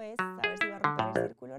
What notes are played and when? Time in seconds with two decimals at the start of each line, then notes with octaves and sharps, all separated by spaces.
0.19 F#3
0.44 G#4
0.61 E4
0.84 D3
0.99 A2
1.16 A#1